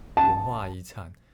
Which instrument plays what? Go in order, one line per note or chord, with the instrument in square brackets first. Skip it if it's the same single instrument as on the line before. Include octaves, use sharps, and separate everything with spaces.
[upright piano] A5